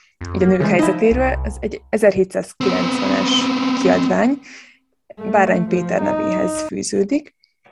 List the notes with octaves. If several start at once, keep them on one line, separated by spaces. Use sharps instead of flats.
F2
A#3
C#3 E3 F3 G#3
D#4 E4
C2
B3 C4
A3
F3
D#4